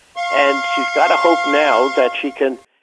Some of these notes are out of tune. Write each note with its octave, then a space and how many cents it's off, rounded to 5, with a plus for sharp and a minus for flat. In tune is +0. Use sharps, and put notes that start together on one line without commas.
F5 +0 C#6 -45